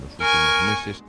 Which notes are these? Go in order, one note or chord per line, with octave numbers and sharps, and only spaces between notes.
A#4 G#5 C#6